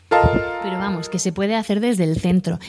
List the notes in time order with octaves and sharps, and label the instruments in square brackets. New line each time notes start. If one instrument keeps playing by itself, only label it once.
[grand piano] F4 A4 A#4 D#5 F5 A5